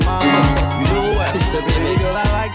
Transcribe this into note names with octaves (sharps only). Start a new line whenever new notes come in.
D3 C#4 G#4 F5 A#5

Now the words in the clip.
mama, you know what? Baby girl, I like